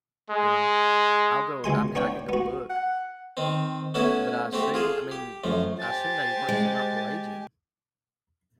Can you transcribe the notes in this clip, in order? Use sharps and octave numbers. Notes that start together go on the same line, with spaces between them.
G#3
C#2 G#3 G#5 C6
B3 D4 C#5 G5
B3 F#4
F#5
D#3 C4
A3 B3 C#4 E4 F#4 A4
A3 C4 F#4 G4
F4 G#4 A4
G4
F#2 F3 A3
G4 C5 G#5 A6
G#3